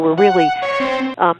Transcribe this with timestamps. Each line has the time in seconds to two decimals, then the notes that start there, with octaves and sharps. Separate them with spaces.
0.18 F#5
0.62 C#5
0.80 C4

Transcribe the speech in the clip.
were really um,